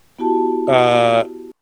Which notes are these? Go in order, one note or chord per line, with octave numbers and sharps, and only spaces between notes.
B3 E4 F#4 G4 A5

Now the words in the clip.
uh,